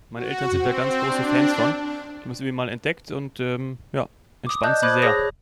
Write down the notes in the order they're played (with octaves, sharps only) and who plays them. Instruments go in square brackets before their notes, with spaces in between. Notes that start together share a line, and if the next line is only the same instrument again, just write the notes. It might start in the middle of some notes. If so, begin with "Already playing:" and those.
[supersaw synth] F#4
C4
D4
[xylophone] D6 D#6
D5 D#5 A5 F#6 G6
C5 B5 D6 D#6 F#6 G#6
G#4 C#5 D#6 A#6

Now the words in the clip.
Meine Eltern sind da ganz große Fans von. Die haben es irgendwie mal entdeckt und ähm, ja, entspannt sie sehr.